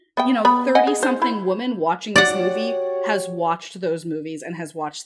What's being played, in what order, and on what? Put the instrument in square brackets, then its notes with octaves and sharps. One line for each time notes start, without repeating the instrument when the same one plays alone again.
[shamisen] B3 E5 G5
B3 B5
D#5 F#5 G#5
G#4
C5
E4 C5
[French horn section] F#4 G4 C#5 [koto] D5 F#5